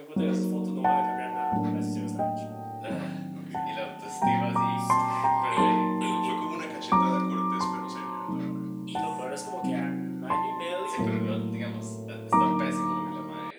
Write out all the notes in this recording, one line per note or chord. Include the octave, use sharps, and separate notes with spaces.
F#3 A#3 D#4
F#5 A5
A2 F#3 A#3 D4
D#5 G5
D#3 F#3 C4 D#4
F#5 A5
A#2 F#3 C4 G5 A#5
A#5 D6
A5 C6
G5 A#5
F#3 A#3 D#4 A5 C6
F#3 C4 D#4 A#5 D6
A5 C6
C3 F#3 A3 D#4
F#5 A5
C3 F#3 C4 D#4
A5 C6
A2 F#3 A#3
D3 F#3 A#3 D#4 A#5 D6